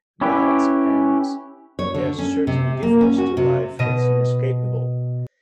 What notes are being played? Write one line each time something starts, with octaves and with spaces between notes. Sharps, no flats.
C#4 E4 G4 B4
C#5
D3
C#4
C3
A#3
C#4
F#4
C3
B2 D#5